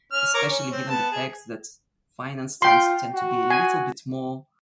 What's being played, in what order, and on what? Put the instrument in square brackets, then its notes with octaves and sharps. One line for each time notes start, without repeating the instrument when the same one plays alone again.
[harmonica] C#4 F6
A#4 C#5 D6
C#4
C4
B3 A5
G#4
[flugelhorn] F4 [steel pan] G5 C6
[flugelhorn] F#4
[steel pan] G#5